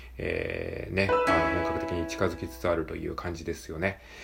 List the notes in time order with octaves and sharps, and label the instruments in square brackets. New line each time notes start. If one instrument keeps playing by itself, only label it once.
[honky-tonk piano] B4 E6
[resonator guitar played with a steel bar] C#4 E4